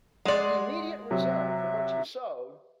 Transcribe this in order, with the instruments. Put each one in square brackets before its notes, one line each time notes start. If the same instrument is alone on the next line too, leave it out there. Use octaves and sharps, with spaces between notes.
[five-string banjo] G#3 D5 [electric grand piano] F#5 C6
[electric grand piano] C3 F#3 F#4 [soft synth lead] E5